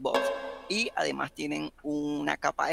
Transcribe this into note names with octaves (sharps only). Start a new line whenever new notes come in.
C5 C#5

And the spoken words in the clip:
box. Y además tienen una capa